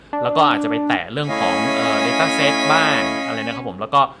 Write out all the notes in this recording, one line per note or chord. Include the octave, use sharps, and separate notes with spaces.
D4
A3 C#4 E4 C#5 D#5 F5 G#5 B6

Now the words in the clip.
แล้วก็อาจจะไปแตะเรื่องของเอ่อ data set บ้างอะไรนะครับผม แล้วก็